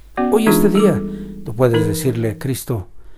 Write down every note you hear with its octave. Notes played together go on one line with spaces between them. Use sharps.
B3 C#4 F#4 D5
E3 G#3 D4 D#4 F4 G#4
G3 A4 D6
E3 D#4 A#4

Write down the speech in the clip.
Hoy este día tú puedes decirle, Cristo,